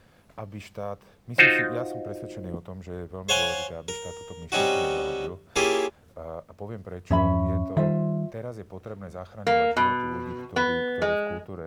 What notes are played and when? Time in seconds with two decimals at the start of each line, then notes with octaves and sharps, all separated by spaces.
1.38 D#4 F4 F#4 C5
3.29 C5 C#5 F5 F#5 G#5 C6
3.88 A#4
4.52 G3 C4 C#4 D#4 F#4
5.56 A#3 C#4 E4 F4 G4 G#4
7.11 E2 G2 F3 C#4 E5 B5
7.77 D#3 G3 F4 C5 E5
9.47 A#3
9.77 B2
10.56 B3
11.02 G#3